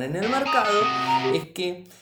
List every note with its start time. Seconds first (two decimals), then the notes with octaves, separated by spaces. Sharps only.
0.22 F#2
0.46 G#5 A#5 D#6
0.65 A4 D#5
0.80 C3 F#4
1.06 A#5
1.22 G4